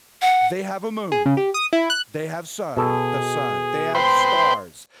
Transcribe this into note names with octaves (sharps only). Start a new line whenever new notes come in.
F#5
G#4
C#3
G4
D#6
E4
F#6
B2 G#4 A4
B4 C5 G5 C6